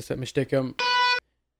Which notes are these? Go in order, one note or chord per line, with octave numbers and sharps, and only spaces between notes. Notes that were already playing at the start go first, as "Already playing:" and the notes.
B4